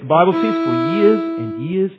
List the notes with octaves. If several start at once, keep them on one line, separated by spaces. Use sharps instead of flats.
E4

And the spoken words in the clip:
the Bible says, for years and years